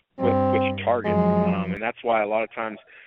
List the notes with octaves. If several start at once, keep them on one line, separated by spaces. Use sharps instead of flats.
G2 C4
F#2 F3 G#3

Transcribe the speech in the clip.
with with your target, um, and that's why a lot of times